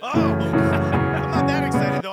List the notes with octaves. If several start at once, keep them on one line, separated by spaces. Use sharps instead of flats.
F#2 C#3 E3 A3
F#2 C#3 E3 A3
E2 C#3 F#3 C#4
E2 C#3 F#3 C#4
C#3 G3 B3